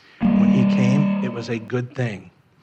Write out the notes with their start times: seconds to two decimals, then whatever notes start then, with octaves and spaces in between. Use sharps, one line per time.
0.22 G3 A#3